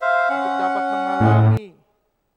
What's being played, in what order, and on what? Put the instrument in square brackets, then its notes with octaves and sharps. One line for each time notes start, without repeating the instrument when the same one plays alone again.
[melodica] C5 E5 F5
C#4 F#5
[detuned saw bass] A2